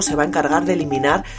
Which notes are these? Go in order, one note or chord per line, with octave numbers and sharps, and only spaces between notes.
D4
D4
G5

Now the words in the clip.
se va a encargar de eliminar